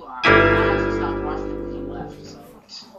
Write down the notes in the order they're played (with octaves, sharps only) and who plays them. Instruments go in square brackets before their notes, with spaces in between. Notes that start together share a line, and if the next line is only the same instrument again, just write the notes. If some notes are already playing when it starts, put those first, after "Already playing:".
[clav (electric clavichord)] G1 G3 A#3 E4 G#5